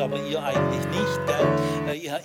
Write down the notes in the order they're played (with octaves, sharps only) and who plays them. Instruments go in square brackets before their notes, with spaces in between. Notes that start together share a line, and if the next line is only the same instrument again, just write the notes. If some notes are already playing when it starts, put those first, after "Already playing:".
Already playing: [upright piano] D2 D3 G#3
C#5
C#5
F#2 C#3 E3 D5
B4
D5
E2 D3 A3 C#5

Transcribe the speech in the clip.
aber ihr eigentlich nicht. Gell? Ihr,